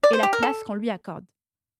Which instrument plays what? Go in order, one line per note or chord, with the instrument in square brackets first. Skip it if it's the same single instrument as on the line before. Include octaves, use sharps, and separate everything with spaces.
[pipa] D5
C5
G4
A#4
A4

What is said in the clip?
et la place qu'on lui accorde.